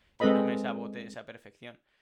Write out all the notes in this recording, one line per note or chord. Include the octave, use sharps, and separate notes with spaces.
G#3 C4 A4 B4 D#5 B5